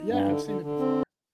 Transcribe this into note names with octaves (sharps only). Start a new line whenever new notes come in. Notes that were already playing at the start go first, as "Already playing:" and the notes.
Already playing: D#4
G2
D3
D3
D3
C4